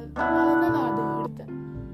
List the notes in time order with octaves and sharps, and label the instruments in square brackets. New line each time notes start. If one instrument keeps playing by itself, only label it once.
[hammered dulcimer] B2 D4 E4 F#5